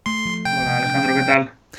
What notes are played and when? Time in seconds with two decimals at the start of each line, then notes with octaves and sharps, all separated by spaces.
0.06 A3 C6
0.26 F3
0.45 C3 G5
0.66 C3
0.85 D4
1.06 F3